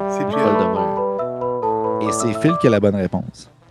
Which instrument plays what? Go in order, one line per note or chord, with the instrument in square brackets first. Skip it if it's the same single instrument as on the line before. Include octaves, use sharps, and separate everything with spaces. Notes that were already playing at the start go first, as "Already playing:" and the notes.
Already playing: [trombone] G3 [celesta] E5
[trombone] A3 [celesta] D5 D6
[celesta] B4 B5
[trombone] G3 [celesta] A4 A5
[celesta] B4 B5
[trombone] B2 [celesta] E5 E6
[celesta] B4 B5
[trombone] A2 [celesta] A4 A5
[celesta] B4 B5
D5 D6
E5 E6
E5 E6
D5 D6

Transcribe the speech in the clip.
C'est pieuvre. de mer. Et c'est Phil qui a la bonne réponse.